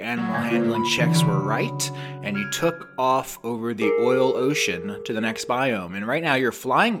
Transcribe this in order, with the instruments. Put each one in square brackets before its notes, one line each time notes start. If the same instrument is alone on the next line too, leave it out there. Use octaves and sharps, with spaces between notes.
[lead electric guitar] F#3 [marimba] G#3
[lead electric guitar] A#2 [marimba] D3 G#5 G#6
[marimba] F4 B4 C5
[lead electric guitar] B5
[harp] D3 E3 F#3
C#3 F#4 B5 F6 D7
F#6
F6 G#6 D7 D#7
[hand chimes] G#4 A#4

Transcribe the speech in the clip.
animal handling checks were right, and you took off over the oil ocean to the next biome. And right now you're flying